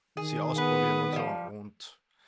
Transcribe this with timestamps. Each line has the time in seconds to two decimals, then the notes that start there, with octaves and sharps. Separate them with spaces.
0.17 D#3 G#4
0.58 B3 B4 D#6
1.13 F3 G3